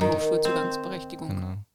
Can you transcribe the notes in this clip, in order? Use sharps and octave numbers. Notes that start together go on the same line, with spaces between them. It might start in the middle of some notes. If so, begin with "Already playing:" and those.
D#3
C4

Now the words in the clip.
Die Hochschulzugangsberechtigung. Genau.